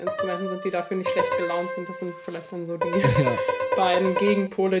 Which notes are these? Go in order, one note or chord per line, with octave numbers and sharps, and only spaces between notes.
D#5
D5
C5
B4
C5
B4
C5
B4
C5
B4
C5
B4
C5
B4
C5
B4
C5
B4
C5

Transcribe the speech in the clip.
Instrumenten sind, die dafür nicht schlecht gelaunt sind. Das sind vielleicht dann so die. Ja beiden Gegenpole,